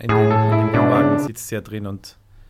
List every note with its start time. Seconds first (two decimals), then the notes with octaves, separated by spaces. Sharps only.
0.09 A2 G#4
0.30 A4
0.52 E4
0.74 B2 D4
0.95 C#3 D4